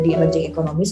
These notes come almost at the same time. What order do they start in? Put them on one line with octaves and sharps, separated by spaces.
F#4 E5 C#5